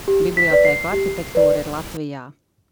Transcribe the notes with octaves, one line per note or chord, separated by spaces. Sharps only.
G4
B6
B4 D5
C7
G4
B4 D5